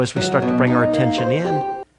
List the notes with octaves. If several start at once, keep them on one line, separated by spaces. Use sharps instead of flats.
F#3
B2
D#4
A#3
C5
G4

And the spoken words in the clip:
as we start to bring our attention in